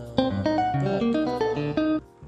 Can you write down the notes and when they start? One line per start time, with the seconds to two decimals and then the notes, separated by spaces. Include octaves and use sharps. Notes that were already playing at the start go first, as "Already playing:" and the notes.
0.18 C4
0.31 G2
0.46 D#4
0.58 F#5
0.74 C#3
0.86 G3
1.01 A#3
1.14 D#4
1.27 B3
1.41 A4
1.57 D3
1.77 D#4